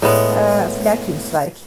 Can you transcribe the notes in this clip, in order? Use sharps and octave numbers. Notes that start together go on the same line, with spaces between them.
A2 G#3 B3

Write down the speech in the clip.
eh, for det er kunstverk.